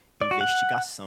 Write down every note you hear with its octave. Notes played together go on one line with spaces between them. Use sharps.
D5
F#4
F#5